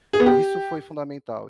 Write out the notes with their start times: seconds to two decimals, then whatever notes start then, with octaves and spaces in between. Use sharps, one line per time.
0.13 G#4
0.20 B3
0.26 G4